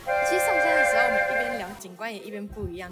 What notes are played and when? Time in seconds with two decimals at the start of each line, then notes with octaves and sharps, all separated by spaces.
0.06 C5 D5 F5 G5